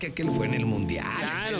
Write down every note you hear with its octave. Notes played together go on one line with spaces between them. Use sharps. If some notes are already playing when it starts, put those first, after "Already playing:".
C#3 F3 A3